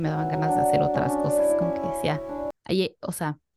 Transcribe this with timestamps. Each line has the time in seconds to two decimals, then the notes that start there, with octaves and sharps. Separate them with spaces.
0.03 F#3
0.19 E3
0.34 F#3
0.49 D4
0.94 C#4
1.08 D4
1.24 D4
1.38 E4
1.50 E4
1.62 C#4
1.73 E4
1.83 C#4
2.29 D4